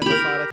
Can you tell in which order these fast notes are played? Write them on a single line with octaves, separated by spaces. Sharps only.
B5 G4 A#4